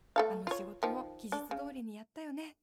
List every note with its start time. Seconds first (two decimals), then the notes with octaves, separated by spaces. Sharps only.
0.16 A3 A4 F5
0.47 F4 C#5
0.83 D#3 F3
1.32 D4
1.51 C#3